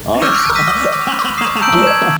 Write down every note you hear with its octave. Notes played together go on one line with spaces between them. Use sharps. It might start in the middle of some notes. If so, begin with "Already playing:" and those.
C#6 D6 E6 F6 G6
A#6 B6 D#7
C#6 D#6 C7 E7
A5 A#5 E6 G6 D7 F#7
G#6 E7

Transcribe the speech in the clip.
آه.